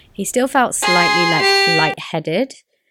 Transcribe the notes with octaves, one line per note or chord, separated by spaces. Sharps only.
G#4 C6
G4